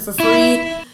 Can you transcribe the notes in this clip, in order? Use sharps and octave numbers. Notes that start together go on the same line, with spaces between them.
E4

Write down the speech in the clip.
for free,